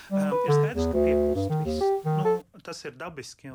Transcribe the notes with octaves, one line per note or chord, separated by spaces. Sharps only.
G3
B4
D3
E2
D2
G2
D#3
D#2
G4
D#3
A4